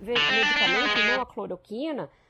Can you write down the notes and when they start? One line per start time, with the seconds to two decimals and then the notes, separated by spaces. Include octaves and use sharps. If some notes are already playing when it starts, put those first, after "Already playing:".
0.16 D3
0.29 C4
0.43 D4
0.56 D4
0.66 C4
0.76 B3
0.86 G#3
0.96 G#3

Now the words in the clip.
medicamento e não a cloroquina,